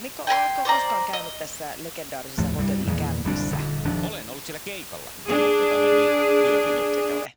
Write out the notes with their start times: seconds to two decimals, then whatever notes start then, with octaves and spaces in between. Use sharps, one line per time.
0.27 G5 G#5 A#5 C6
0.65 C5 D5 D#5 A#5
1.13 D#5
2.38 D#2 A2 F3
2.58 C2 G2 C3 G3
2.87 E2 A#2 D#3 E3
3.24 D1 C2 F2 D4
3.51 D#1 D3
3.85 D#1 D#3 F3 D4
5.27 D4 G#4